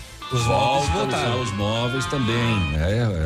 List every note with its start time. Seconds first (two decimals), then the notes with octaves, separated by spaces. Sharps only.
0.22 D4
0.41 G#5
0.81 F#2
1.09 F#4
1.26 C4
1.42 C#5
1.76 F4
1.96 F3
2.13 A3
2.29 E3
2.49 D#5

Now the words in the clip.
Os Volta móveis voltaram. usar os móveis também, né?